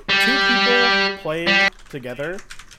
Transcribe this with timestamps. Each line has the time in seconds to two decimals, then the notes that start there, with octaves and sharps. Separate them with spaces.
0.09 G3
1.47 G3